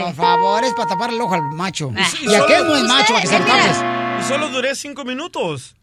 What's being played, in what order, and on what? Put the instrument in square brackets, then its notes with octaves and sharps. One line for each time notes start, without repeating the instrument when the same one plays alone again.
[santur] A#4
[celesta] G#4 D#5 E5 [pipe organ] F#5 D#6 E6
[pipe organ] B2 A3 [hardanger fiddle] C#4 F4 [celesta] G4
[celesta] G7